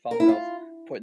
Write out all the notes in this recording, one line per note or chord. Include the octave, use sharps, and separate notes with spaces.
A#4
E4
F4